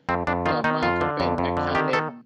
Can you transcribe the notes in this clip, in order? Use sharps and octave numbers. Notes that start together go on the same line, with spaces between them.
F2 C4
F2 D4
D#3 F4
D#3 D#4
F2 F4
D3
F2
F2
D3
D#3 G4
D#3 A4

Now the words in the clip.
ต่อมาก็เป็นแมคคลาเรน